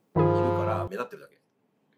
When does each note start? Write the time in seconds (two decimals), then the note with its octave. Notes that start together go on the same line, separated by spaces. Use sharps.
0.16 G2 D#3 F3 F4 G#4 B5